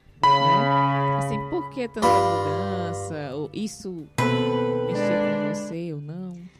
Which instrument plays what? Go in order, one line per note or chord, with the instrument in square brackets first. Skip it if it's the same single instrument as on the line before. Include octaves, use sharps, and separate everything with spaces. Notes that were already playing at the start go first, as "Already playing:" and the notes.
[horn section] C#3 [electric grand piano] B5
[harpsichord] G2 F4 B5
[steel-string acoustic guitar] D#2 C4 A4 [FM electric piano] B2 [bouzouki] B4
[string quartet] G#3 D4 D5